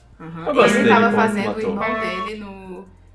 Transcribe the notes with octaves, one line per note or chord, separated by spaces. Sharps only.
G#3 A#3
A3 C#6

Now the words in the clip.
Uhum. Eu Ele tava fazendo o irmão dele no,